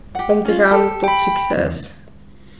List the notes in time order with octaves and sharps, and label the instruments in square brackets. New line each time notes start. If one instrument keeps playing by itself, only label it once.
[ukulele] G4 F#5
C#4 F4
G4 A4
[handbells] G5 B5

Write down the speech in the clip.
om te gaan tot succes.